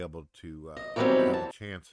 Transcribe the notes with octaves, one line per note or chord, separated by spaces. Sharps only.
D#5
D#3 E3 F#3 G3 B3 C4
A5